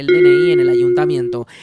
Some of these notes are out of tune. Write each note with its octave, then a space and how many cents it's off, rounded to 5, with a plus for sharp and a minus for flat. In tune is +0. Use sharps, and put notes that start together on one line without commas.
F4 +45